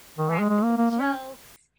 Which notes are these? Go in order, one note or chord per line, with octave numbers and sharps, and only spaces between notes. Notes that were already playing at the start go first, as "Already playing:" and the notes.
D#3
E3
G#3
G#3
A#3
A#3
A#3
C#4